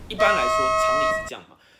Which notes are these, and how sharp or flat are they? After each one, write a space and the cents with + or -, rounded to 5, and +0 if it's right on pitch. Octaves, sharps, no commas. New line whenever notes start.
D#5 +45 C#6 -40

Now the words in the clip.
一般来说常理是这样嘛。